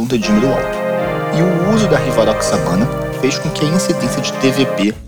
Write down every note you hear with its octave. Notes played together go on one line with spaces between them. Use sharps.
C3 F3 G#3 C5 D#5
C3 D#3 G#3 D5 F5
G#2 D#3 G3 C5 D#5
D5
C3 D#3 G3
D5
C3 G3
C5
F2 D3 G#3 D5
C5 D#5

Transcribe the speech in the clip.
a um dedímero alto. E o uso da rivaroxabana fez com que a incidência de TVP